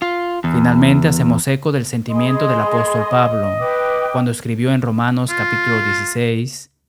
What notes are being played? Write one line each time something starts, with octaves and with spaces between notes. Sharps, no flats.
F4
E2
G#4 D#5 B5 C6
B4 G5 D6
F4